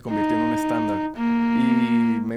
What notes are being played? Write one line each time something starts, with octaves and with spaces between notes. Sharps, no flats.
D#4
A#3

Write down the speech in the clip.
convirtió en un estándar. Y me